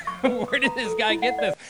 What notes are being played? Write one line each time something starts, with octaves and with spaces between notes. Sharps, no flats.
C#6
B4
D#6
A#5
A4
E4
F#5
D5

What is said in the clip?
where did this guy get this?